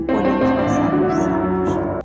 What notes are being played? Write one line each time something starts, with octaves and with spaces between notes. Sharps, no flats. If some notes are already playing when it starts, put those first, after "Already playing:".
Already playing: E3
C4
G2
C4
A1 C4
D4
A1
D4
D3 F#4
E4
F#2
E4
F#3
G1